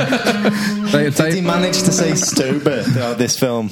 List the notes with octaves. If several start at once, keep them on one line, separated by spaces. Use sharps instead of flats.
G#3
F#3 D4